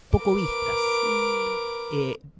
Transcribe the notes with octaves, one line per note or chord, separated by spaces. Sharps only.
A#4 B4 D6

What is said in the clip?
poco vistas. mm, Eh,